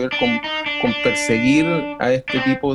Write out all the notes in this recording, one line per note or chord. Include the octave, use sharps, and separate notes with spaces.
D4
D#4
D4
D4
D4
C4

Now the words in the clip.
ver con, perseguir a este tipo